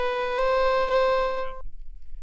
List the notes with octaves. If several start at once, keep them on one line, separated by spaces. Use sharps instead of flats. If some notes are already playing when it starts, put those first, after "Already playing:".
Already playing: B4
C5
C5